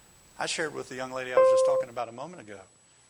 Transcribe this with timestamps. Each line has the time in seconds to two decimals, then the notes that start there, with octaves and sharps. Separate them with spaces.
1.37 C5